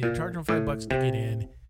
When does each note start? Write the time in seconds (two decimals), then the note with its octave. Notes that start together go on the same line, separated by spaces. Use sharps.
0.03 A#2
0.49 A2
0.91 C3